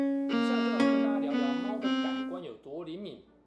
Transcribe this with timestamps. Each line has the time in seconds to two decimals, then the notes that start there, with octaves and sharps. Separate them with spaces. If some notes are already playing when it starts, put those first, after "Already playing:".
Already playing: C#4
0.30 A#3
0.80 C#4
1.31 B3
1.83 C4